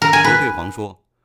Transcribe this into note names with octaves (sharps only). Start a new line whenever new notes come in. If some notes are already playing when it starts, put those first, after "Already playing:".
A#4
G#5
B4